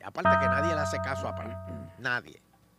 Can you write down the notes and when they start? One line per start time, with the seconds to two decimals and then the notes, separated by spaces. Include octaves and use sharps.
0.25 F#2 E5 A#5 D#6 G6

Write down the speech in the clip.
Aparte que nadie le hace caso a Prat. Nadie.